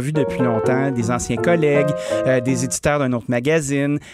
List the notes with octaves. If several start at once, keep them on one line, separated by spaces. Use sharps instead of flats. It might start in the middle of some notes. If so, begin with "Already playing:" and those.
A#4 C#5
F3
A4 C5
A4
A#2 F#4 A#4
F3
A#2 F4 A4
F3 C5 D#5
C#5
A2 C5 D#5
F3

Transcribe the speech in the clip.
vus depuis longtemps, des anciens collègues, euh, des éditeurs d'un autre magazine.